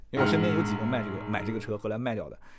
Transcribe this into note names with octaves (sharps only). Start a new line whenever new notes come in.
A#1 G#2 G#3 F#5 F6